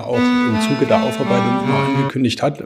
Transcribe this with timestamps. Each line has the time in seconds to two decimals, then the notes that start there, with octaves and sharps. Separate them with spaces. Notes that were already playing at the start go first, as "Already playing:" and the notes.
0.14 B3
0.52 A3
0.89 A3
1.27 G3
1.64 C#3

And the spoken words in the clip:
auch im Zuge der Aufarbeitung immer angekündigt hat.